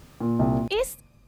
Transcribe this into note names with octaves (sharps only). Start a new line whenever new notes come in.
A#2
C2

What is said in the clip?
es